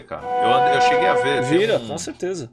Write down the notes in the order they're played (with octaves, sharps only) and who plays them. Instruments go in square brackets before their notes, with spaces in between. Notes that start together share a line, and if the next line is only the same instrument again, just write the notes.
[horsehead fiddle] B4 F#5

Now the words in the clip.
cara. Eu, eu cheguei a ver. Vira, um- com certeza.